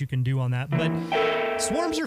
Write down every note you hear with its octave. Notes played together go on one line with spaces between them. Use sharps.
E3 A#3
A4 A#4 D5 E5 G5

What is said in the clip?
you can do on that. But swarms are